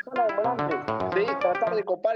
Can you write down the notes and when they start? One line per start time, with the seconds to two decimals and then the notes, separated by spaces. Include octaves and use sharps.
0.16 F4
0.29 E4
0.44 C3
0.59 D3
0.71 F#4
0.88 A2
1.00 F#2
1.12 F3
1.28 C#4
1.41 D5
1.55 G4
1.67 F3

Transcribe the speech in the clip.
zona de volantes, ¿sí? tratar de copar